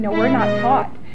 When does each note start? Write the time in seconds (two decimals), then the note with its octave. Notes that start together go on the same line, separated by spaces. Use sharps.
0.11 B2 G#3 E4
0.40 D#5